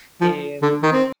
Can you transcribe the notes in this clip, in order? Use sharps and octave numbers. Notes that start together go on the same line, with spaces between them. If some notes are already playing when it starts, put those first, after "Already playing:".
F3
D3
D#3
C4